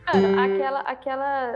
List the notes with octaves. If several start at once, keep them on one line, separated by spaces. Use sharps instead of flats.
G3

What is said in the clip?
Cara, aquela, aquela,